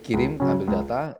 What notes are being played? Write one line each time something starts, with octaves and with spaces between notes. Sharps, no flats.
C#2
C#3 F#3 C#4
C#2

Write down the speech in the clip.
kirim, ambil data,